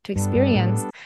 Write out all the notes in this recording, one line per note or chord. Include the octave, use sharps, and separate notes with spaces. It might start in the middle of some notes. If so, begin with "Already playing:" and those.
G2 G3 B3 D4 A4
G2
A2